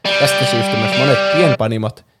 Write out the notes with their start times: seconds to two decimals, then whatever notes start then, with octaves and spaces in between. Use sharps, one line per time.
0.05 G3
0.92 G3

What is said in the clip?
Tästä syystä myös monet pienpanimot